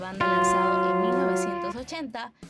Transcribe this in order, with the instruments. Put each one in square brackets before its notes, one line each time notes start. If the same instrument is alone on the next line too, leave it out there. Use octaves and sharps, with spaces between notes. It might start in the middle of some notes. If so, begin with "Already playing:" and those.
[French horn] F#3 [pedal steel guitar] F4